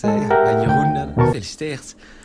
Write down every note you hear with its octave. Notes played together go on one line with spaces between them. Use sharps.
G#3 A4
G4 A#4 E5 F#5 G5
D2 G5
D#2 B2 A#4 A5 C#6